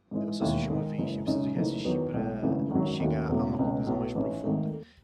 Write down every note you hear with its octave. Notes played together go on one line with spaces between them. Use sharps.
G#2 E3 G#3
E1 D#2 D#3 A3 E4
G#2 D#3 G#3
F#1 F#2 E3 G#3
F#2 C#3 G#3 D#4
F#1 F#2 E3 A3 D#4
E2 D#3 F#3 B3
B1 A2 G#3
G#1 F#2 C#3 E3 A3
G#1 F#2 D#3 F#3
D#2 D#3 A3 C#4 F#4
E1 E2 C#3 F#3 A3
C#2 B2 A3 C#4
B1 A2 F#3 B3
A1 G#2 E3 G#3 C#4
G#1 G#2 D#3 A3